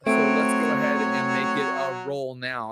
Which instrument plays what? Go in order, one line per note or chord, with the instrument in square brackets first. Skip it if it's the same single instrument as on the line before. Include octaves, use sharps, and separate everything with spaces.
[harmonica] F#3 [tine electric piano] A3 [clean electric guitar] C4 [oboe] C#5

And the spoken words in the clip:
So let's go ahead and make it a roll now.